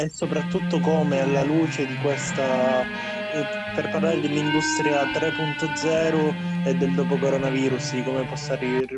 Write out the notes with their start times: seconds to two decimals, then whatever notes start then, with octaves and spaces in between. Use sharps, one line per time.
0.23 F3
1.11 F3
1.16 D#3
1.39 D3
1.62 C3
1.99 C3
2.09 D3
2.20 F3
2.32 G#3
2.44 A#3
2.55 G#3
2.94 A#3
3.01 G#3
3.95 G3
4.07 F4
4.19 G4
4.30 F4
4.36 D4
4.42 D#4
4.88 D4
5.00 C4
5.12 D4
5.81 C4
5.93 G#3
6.05 F3
6.16 F3
7.10 D3
7.21 D#3
7.32 D3
7.44 D3
7.56 C3
7.68 D3
8.61 D#3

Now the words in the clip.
e soprattutto come alla luce di questa eh, per parlare dell'industria 3.0 e del dopo coronavirus, di come possa ri-